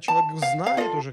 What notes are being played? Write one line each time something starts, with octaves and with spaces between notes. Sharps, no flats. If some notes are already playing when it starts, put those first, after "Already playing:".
A5
F5
F5
F4 A4 D#5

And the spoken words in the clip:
человек знает уже,